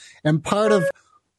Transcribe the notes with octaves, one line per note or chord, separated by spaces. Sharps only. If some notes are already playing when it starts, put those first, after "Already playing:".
C#5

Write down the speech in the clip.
And part of